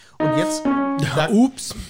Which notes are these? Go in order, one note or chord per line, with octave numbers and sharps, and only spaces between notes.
D#4
C#4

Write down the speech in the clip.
Und jetzt. Ja, ups.